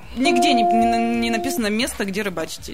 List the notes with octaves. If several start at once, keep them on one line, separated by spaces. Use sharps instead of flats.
F4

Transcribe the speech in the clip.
нигде не, не, не написано место, где рыбачите.